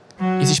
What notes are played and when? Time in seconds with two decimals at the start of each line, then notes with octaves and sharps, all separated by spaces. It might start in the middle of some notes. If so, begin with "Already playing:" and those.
0.20 F#3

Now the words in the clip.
Jesteś